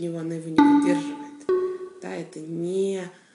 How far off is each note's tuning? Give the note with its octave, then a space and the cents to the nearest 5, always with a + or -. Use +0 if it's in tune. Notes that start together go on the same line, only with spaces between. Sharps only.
D4 -30
F#4 -15